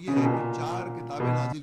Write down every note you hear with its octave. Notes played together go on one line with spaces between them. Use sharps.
C#3
B2
A#2
B2